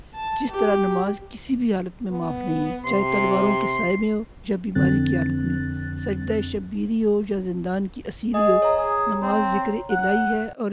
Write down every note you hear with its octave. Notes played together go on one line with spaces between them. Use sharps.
A5
G4
B3
C3 C6
F2 D3 C4 F#6 A6
G#4 D#5
C#5 A#5
G#4
C4
F#5